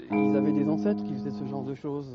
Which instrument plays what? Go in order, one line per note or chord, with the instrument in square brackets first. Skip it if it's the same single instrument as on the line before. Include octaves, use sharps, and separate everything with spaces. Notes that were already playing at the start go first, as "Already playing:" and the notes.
[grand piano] G#2 G#4 F5 B5 D7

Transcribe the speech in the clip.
ils avaient des ancêtres qui faisaient ce genre de choses